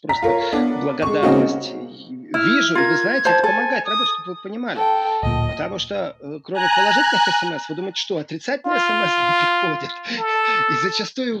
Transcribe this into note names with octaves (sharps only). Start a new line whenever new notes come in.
A#5 B6
F4 A#4 C#5
B3 D4
G#3 C#6
C#3 A#3 C4 C#4 D#4 F#4
E4 F6
F4 A#4 G#6
C5 A5
A4 G#5
D#6
A4 G5
D1 A#2 D#5
G#5 A#5 F#6
F4
A4